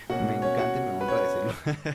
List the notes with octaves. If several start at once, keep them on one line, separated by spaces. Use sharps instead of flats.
B2 A#3 C#4 F#4 F#5
C#4 C#5
F#4 F#5
B4
C#4 C#5